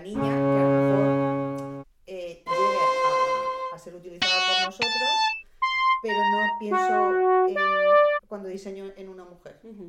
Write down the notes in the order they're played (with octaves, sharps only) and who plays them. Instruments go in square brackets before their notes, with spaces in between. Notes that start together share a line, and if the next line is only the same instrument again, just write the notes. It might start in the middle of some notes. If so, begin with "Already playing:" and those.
[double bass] C#3 C#4
[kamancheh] C5 C6
[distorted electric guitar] F#4
A5
[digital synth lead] C6
A#5
F#4
D5